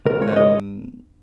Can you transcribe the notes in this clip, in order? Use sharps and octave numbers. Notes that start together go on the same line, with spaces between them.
C#2 A#4
G#3 C#5
C#5
C#3 D#5